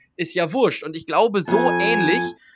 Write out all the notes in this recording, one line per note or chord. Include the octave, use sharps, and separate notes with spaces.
F2 G#5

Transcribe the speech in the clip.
ist ja wurscht. Und ich glaube, so ähnlich,